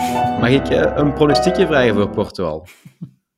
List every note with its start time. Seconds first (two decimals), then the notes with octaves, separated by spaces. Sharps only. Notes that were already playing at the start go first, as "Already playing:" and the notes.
Already playing: E2 F#5 A5
0.08 B2
0.15 F#5 A5
0.23 B2
0.38 C2
0.53 C2
0.68 C2
0.84 C2
0.99 D#3
1.15 C2
1.29 F#3 D#5 F#5
1.45 F#3 C5 E5
1.60 F#3 A4 C5
1.76 G3 A4 C5
1.90 A2
2.06 E3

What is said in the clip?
mag ik eh, een pronostiekje vragen voor Porto al?